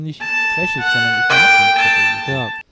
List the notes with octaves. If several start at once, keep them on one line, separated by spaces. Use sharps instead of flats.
A5
F#5
G5
A5